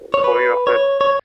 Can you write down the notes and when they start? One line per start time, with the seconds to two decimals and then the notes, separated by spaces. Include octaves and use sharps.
0.14 C#5
0.24 B4
0.67 C#5
1.01 C#5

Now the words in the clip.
podido hacer